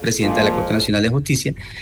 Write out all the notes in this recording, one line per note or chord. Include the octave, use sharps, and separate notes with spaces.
A#2 F3 G#3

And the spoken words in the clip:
presidenta de la Corte Nacional de Justicia.